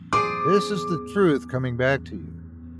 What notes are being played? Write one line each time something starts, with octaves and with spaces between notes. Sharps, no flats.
G#4 C5 D5 D6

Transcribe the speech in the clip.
This is the truth coming back to you.